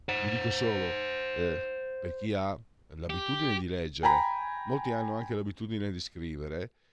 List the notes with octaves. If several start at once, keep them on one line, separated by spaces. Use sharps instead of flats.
C5 F#5
G4
G5 G#5 A#5 B5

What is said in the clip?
vi dico solo, eh, per chi ha l'abitudine di leggere, molti hanno anche l'abitudine di scrivere,